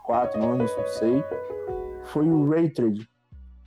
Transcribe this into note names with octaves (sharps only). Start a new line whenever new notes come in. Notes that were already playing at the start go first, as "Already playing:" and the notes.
D#5
C#5
D#5
C#5
B4
C#5
D#5
C#5
B4
G#4
F#4
F#4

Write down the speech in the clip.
quatro anos, não sei. Foi o Rated,